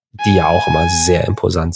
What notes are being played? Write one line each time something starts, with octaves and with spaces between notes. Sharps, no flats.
G#5